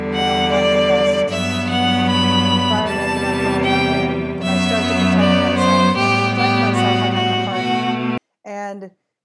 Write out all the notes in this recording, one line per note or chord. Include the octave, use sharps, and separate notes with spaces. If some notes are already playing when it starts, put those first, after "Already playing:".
Already playing: E2 D3 G3
F#5
D5
G2 F#3 B3 E5
F#5
B5
E2 C3 E3 G3 A5
G5
F#2 F#3 B3 E5
D5
C5
A2 G3 B3 G4
G4
F#4
F#4
B2 A3 F#4